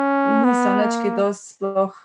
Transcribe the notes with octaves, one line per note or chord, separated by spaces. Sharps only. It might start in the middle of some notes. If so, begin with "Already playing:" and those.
Already playing: C#4
B3
A#3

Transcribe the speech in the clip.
niso več kaj dosti sploh.